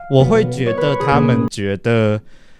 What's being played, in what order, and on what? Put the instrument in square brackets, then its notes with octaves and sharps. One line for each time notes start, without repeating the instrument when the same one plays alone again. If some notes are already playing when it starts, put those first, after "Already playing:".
Already playing: [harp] F5
[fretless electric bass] B2 F#3 B3
[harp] C#5
B4
G#4
[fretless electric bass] B2 A#3 C#4